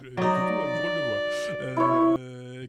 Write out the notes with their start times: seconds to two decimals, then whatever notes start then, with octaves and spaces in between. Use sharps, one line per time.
0.17 F#3 D#4 D5
1.76 E4 C#5